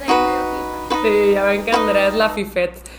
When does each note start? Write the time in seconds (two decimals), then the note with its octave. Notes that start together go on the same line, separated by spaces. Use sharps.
0.08 D#4 F#4 B4
0.90 D#4 F#4 B4
1.72 D#4 F#4 B4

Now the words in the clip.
ahí medio FIFA. Sí, ya ven que Andrea es la FIFET.